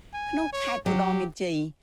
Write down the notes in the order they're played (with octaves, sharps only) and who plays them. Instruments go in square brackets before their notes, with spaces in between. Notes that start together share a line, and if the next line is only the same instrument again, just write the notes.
[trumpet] G#5
C#5
[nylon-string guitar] F#3 [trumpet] G4